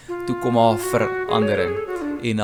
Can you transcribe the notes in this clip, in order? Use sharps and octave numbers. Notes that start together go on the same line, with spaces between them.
F4
F4
F#4
G#4
C#5
A4
G#4
A4
F#4
F4
D4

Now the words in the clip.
Toe kom daar verandering. En